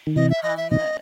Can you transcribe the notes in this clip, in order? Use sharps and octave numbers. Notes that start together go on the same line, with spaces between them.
D#3
C3 E3 D#5
E5
D#5
E5
B2 D#3 D#5